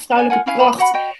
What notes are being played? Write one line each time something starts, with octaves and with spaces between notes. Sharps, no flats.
D5 G#5
F4 A#4 F#5 G#5
C#4 E4 F5 G#5
B4 F5 B5
F#4 F#5 B5
F#4 D#5 G5